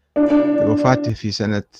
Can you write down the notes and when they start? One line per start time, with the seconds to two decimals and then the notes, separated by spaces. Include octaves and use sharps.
0.16 D4
0.30 D4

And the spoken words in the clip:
وفاته في سنة